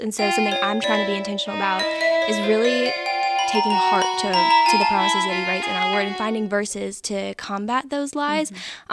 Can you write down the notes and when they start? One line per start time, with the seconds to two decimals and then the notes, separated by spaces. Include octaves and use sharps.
0.19 F4 G5
0.52 C#5
0.83 E4 D5
1.47 D#4
1.79 E4 D#5
2.01 E5
2.11 E4
2.22 C#5
2.43 F4 C5
2.65 D5
2.86 F#5
3.06 G5
3.23 G5
3.39 B5
3.55 A#5
3.70 F#4 A#5
4.02 B5
4.34 E4 A#5
4.51 A#5
4.66 F4 G#5
4.81 A5
4.98 E4
5.30 F4
5.62 G#4
5.93 F#4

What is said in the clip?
And so something I'm trying to be intentional about is really taking heart to to the promises that he writes in our word and finding verses to combat those lies. Mm-hmm.